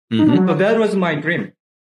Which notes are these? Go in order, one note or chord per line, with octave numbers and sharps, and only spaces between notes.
D#4
D4
F#3